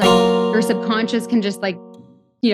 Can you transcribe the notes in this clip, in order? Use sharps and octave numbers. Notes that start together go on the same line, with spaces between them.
F#3 A#3 F4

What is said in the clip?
like your subconscious can just like, you